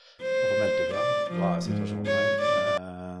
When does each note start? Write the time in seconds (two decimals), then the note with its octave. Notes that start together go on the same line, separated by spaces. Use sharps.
0.22 C5
0.94 D5
1.31 F3
1.66 G#2
2.06 C#5
2.42 D5